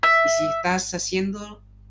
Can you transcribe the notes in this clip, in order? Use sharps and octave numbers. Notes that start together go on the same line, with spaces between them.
E5